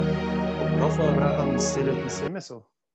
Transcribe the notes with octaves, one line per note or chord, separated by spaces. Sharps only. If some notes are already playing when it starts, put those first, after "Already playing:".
Already playing: D#2 D#3 F#3 A#4 D#5
A#4 D#5
D#2 D#3 F#3 G#4 C#5
G#4
F#2 F#3 F#4 A#4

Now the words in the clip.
Жалпы бір адамның істелетін ісі емес ол.